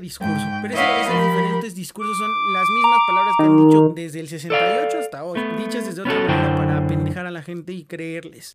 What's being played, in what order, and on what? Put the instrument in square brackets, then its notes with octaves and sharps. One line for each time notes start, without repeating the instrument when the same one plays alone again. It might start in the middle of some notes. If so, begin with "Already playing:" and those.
[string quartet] G#2 G5
E4 B4 C#5 D#5 F5 F#5
F3 G4 A#4 B5
[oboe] D6
[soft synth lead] A#5
[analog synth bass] D#3
[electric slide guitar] A4 D5 F5
A3 B3
B3 C#4 F#4 A4
F#2 D3 E4 C5 G5 A5